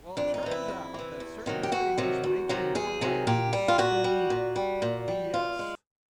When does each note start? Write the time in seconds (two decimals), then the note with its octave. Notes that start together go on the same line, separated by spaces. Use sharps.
0.17 F2 D4
0.34 D#4
0.43 C3 E3
0.51 E4
0.68 F2
0.94 C3 E3
1.20 E2
1.46 C3 D#3 F#3
1.63 G4
1.72 E2 F#4
1.98 C3 D#3 F#3
2.24 E2
2.49 C3 D#3 F#3
2.75 E2 G#4
3.01 C3 D#3 F#3
3.27 A#2 G4
3.53 G3
3.68 F4
3.78 A#2 F#4
4.04 G3
4.30 A#2
4.56 G3
4.82 A#2
5.08 G3
5.34 E2 F4
5.59 G#3